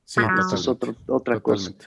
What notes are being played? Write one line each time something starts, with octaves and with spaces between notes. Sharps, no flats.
G#3
A2
F#3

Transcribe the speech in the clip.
Sí, es otra cosa.